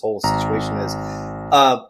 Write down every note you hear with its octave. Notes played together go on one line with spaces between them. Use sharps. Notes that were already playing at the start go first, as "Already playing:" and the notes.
G#1 A#5